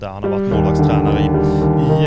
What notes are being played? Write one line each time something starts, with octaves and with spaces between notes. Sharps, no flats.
G3
D#2
D3
D#2
G3
D#2
D#3